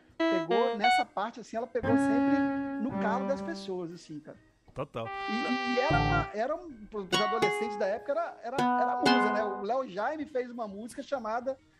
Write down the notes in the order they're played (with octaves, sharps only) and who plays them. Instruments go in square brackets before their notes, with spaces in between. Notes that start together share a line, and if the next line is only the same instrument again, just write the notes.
[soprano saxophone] E4
A#3
F#5
[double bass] C#4
G3
[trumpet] G4
[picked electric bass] A1 D3
[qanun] F#5 A#5 B5 C#6
G#4
B3
G#3 B3 C5 C6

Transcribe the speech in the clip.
pegou nessa parte, assim, ela pegou sempre no calo das pessoas, assim, cara. Total. E, e- e era uma, era um, pros adolescentes da época, era, era, era musa, né? O Léo Jaime fez uma música chamada